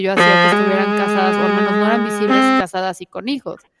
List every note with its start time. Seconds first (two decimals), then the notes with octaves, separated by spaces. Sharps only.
0.17 F3
0.52 G#3
2.28 C4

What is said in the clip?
yo hacía, que estuvieran casadas, o al menos no eran visibles, casadas y con hijos.